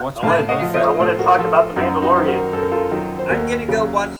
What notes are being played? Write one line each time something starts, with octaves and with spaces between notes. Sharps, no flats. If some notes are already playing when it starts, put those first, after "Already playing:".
A2 F5 A5
D#5 F#5
F3
C5 D#5
A2 A4 C5
F#4 A#4
F3 F4 A4
F#2 D#4 F#4
D#4 F#4
D#3 F#3 C5
F#4 A#4
F#2 A4
A#4
F4 A4
D#3 F#3
C5
D#2 F#4 A#4
C#3 F#3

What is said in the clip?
watch wanna- Book I of Boba go- I want to talk about the Mandalorian. I'm gonna go watch